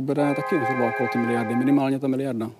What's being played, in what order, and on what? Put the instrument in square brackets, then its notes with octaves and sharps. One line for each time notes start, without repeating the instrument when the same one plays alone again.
[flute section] G#4 C5 E5 G5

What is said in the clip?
bude taky zhruba okolo ty miliardy, minimálně ta miliarda.